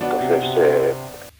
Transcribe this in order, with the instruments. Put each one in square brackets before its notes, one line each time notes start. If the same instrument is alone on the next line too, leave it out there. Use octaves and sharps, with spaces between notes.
[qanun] F#3 [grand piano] B3 D4
[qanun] C3
C3
C4